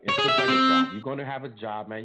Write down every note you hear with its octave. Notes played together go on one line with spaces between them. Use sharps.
C#5
G#4
E5
G4
C4